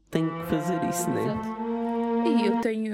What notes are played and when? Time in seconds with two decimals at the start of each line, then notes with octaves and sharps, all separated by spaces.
0.14 E3
0.42 F3
1.02 A3
1.61 A#3